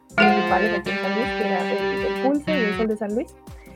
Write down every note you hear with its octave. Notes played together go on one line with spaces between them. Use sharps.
G#3 F4 G#4 C5 F#5
G3
F#3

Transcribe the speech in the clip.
principales aquí en San Luis, que era el, Pulso y el Sol de San Luis.